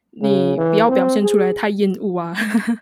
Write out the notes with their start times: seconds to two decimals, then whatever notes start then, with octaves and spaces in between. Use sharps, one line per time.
0.22 C#3
0.58 E3
0.88 C4
1.22 G#4